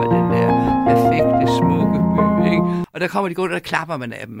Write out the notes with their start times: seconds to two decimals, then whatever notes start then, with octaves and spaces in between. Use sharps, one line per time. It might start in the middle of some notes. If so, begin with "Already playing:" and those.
Already playing: A#2 A#5
0.11 F3
0.30 A#2
0.48 C4 G#5
0.67 C4 G#5
0.86 A#2 F5
1.05 A#2 F5
1.19 D#5
1.24 C4
1.33 F5
1.43 A#2
1.48 A#5
1.62 F2 A#5
1.80 G#3
1.99 F2
2.18 G#3 C6
2.38 F3
2.56 F3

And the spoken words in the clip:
er den der perfekte, smukke by. Ikke? Og der kommer de gå, og der klapper man af dem.